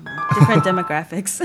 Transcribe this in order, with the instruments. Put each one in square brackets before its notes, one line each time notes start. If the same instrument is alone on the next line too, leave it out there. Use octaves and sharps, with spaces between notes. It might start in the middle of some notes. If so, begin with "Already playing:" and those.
[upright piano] G#6
D6
C6
A5
E6